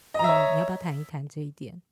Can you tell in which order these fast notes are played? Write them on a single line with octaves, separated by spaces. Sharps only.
D#5 A#5 E5 C#5